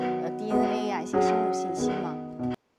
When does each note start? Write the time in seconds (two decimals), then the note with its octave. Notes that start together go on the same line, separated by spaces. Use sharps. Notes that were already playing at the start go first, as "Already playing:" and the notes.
Already playing: D#3 F#3 B3 F#4 B4
0.50 G#3 B3 F#4 B4
1.13 F#3 C#4 G#4
1.77 D#3 B3 G#4 B4
2.39 B2